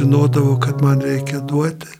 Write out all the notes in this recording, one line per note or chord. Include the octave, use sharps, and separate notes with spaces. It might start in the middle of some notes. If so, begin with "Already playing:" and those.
Already playing: B2
C#3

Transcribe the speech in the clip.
žinodavo, kad man reikia duoti